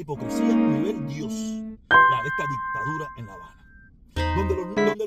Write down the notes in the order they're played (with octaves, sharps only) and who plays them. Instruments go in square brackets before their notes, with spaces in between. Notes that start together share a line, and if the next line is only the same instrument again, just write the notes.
[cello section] G#3 A#3 C#4 D#4
A3
[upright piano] C6 G6
[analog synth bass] E2 [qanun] D#4 C5 B5
[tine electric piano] D3 E4 B6 [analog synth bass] G#3 [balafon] G#4